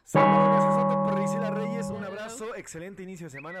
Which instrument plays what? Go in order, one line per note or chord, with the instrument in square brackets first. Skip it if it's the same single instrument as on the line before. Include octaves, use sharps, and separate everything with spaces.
[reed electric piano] D#3 G3 C#5 G#5 B5 C#6